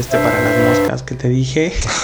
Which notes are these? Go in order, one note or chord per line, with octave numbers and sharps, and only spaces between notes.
G2 C5 E5
G2
G2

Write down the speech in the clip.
este para las moscas que te dije.